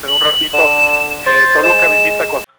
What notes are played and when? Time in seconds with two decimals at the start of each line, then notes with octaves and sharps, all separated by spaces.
0.08 F#7
0.53 D3 E7
1.26 C5 A6
1.63 G#3 E7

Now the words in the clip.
en un ratito, Toluca visita Costa